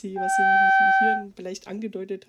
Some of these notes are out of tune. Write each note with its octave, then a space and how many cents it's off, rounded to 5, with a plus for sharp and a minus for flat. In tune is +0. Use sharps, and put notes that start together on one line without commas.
G5 -25